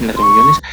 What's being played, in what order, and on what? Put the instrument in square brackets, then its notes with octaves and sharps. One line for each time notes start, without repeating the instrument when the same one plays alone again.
[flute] C6
C#6